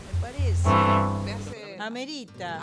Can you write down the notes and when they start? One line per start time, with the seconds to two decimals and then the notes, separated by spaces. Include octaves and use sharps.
0.13 F2
0.39 F2
0.65 G2 E3 A3 C4